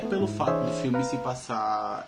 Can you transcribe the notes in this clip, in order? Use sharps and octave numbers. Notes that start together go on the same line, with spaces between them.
A3 B3
G#2 E4
E3 D4 G#4 C5 C#5 E5
B4 F5 A#5